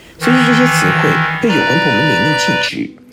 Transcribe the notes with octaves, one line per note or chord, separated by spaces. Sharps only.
D#3 E3
B4 D5 A#5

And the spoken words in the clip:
随着这些词汇被有关部门明令禁止，